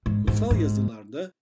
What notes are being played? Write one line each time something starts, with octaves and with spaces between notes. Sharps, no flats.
G#2
G#2
G#2